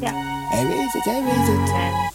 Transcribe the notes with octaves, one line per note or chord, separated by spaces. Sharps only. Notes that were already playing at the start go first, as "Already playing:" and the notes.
Already playing: C#3
F#5 A#5
F#5 A#5
F#2 C#3 F#3 A#3 G#5 B5
G#5 B5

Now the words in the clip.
Ja. Hij weet het, hij weet het.